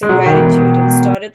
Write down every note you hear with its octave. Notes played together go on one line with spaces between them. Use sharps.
G#3
B2 F#3
D#3
E3 G#3 B3
B2
G#3 B3